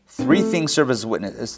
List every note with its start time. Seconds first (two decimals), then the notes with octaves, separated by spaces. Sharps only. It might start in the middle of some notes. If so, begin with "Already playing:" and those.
0.19 C4
0.30 A3